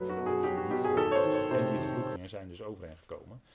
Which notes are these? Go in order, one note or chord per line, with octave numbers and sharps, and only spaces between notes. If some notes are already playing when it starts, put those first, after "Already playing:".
Already playing: F#3 A3 B4
F#4
B2
G#4
F#3 G4
F#4
B2 G4
G#4
D#3 A4
C#5
C5
D#3
C#5
C3 C5
D#3